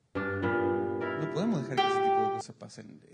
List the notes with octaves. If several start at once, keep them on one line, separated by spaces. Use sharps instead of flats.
G2 D4
G2 A#2 B3
E4 A#4 D5
G4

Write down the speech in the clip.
No podemos dejar que ese tipo de cosas pasen.